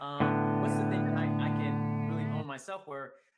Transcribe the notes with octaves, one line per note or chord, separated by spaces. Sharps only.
A2 D3 B3